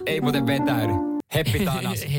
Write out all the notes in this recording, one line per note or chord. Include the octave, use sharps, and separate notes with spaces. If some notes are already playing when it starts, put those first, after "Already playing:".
Already playing: F#4
G3
B3
A#3 C#4
C#4
C#4 D4
F4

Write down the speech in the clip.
Ei muuten vetäydy. Heppi tanas.